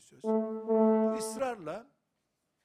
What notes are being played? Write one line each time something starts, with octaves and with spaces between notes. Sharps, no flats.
A3
A3